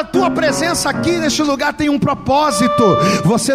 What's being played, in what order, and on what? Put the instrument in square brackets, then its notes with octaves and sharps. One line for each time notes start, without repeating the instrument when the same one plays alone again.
[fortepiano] C#2 F6 [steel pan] C4
[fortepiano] C#3 F#3
[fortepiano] C#2 F6 [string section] A#2
[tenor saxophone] D5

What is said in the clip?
a tua presença aqui neste lugar tem um propósito. Você